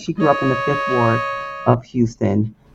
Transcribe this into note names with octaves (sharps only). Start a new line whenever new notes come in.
C#5 D#5